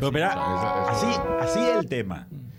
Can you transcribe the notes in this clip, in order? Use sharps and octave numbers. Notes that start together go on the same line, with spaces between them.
C#4 G#5
B5
F#5
B4
E4 B4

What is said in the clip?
Pero, espera, o sea, eso, eso así, es. así es el tema.